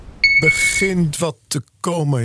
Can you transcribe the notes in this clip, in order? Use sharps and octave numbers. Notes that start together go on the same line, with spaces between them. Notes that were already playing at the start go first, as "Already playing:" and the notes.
C#7